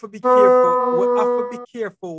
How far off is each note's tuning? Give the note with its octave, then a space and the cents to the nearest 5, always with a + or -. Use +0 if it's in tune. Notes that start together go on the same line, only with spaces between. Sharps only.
B3 +35
B3 -20